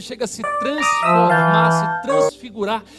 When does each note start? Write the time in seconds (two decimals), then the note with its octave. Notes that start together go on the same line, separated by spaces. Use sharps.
0.44 D5
0.78 A#5 D6 D#6
1.03 F3 E5 D#6 E6
1.30 E3 F5 A5 G6
2.10 D#3 C#5 C#6